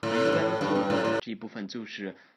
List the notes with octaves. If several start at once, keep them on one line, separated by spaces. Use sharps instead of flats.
A2
G2
A2
G2
G2
A2
A2